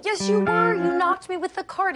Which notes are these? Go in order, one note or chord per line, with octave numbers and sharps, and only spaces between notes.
G3
F3 F4 F5
C#4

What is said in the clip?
Yes, you were. You knocked me with the cart.